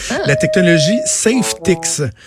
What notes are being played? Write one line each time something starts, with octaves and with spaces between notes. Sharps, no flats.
D#5
A2
E3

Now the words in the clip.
Ah. la technologie SafeTix